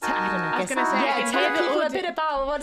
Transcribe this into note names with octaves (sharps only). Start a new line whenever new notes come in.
D#4 F#4 A#4 G#5 A5
D#4 E4 F#4
C#5 F5 G#5 B5
G#4 B4 F#5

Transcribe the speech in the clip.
T- I don't know. I was gonna say, yeah, I can tell hear the people a bit about what